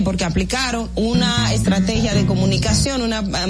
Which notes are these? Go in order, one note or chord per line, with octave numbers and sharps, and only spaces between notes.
F3 G#3
A2
G2 F#3
D#1
B2 D#3 F3 F#3
D2 G#2 D#3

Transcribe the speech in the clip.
Porque aplicaron una estrategia de comunicación, una,